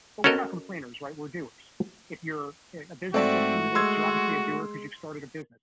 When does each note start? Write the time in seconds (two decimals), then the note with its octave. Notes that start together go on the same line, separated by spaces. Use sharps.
0.24 C#4 F#4 A4 A#4 D#5
3.14 G#2 A3 C4 F#4 D5 E5 A5
3.75 G#3 C6 E6 G#6